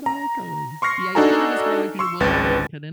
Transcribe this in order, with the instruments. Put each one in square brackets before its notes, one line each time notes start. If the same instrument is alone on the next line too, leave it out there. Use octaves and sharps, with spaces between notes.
[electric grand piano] A#5
C6 C#6 F6 A#6 C7
D4 D#4 F#4 A4 G#5 A#5
C6 C#6 E6
G#1 C#2 B4 A6